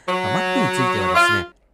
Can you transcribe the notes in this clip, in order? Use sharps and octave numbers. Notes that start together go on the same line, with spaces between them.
F#3
F4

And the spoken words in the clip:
まあ、Mac についてはですね、